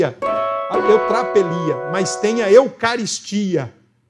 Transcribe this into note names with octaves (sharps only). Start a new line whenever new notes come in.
C#5 E5
F#4 B4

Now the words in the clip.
eutrapelia, mas tenha eucaristia.